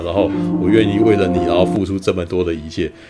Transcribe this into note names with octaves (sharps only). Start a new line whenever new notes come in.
G2
F3
G2
G2
F4
F4
C4
F4
F3